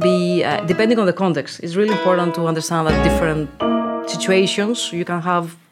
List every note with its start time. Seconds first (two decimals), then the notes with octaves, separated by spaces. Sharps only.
0.01 D#5
0.51 G#3
0.71 E4
1.88 E4 B4
2.89 B1 G#3 C#4 F#4 A4 C#5
3.60 A#3 E4 D#5 D6 F#7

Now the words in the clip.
be, uh, depending on the context, it's really important to understand that different situations you can have